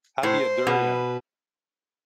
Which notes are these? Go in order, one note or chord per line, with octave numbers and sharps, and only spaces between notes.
A2 C5
B2 B4